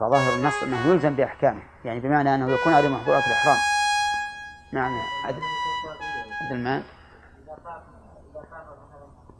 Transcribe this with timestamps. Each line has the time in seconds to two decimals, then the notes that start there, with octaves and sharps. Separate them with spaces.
0.14 C#5
0.43 G#4
0.72 F#4
2.48 B4
3.08 G#5
4.84 B5
5.42 B5
6.01 G#5
6.30 G#5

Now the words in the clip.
فظاهر النص أنه يلزم بأحكامه. يعني بمعنى أنه يكون على محظورات الإحرام. نعم عدل ما إذا كان مثلا